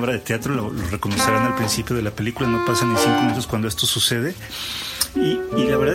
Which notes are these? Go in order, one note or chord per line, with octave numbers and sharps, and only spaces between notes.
C4
F4
D4 A#4 D5 F#5 G5 B5
F#4
B2 A3 A4 D5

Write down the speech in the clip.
obra de teatro, lo, reconocerán al principio de la película, no pasa ni cinco minutos cuando esto sucede. Y, y, la verdad